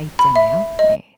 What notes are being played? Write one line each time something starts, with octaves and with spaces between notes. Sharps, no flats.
B5
E5
D#5